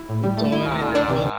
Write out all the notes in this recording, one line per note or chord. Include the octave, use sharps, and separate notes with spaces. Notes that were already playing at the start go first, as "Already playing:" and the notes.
Already playing: E4
A2
G3
A3
E4
D2
D3
D4
C3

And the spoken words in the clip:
o Tony ah.